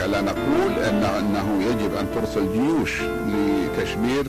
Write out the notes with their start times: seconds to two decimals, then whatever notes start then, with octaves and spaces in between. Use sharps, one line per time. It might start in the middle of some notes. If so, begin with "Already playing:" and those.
Already playing: E2 B2 A3 F4
0.08 D4
0.14 E4
0.36 E2 B2 A3 F4
0.52 E4
0.70 E4
0.86 D4
1.01 D2 D3 A3 E4
1.35 D4
1.64 F4
1.67 D2 D3 A3 E4
1.90 D4
2.11 E4
2.34 D2 D3 A3
2.99 D2 D3 A3 F4
3.33 A4
3.49 F4
3.65 D2 C3 F3 A3 F4
3.88 G4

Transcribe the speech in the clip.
لا نقول إنه يجب أن ترسل جيوش لكشمير